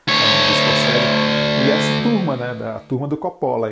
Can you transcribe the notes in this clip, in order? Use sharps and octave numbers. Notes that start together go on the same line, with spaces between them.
D2 C#5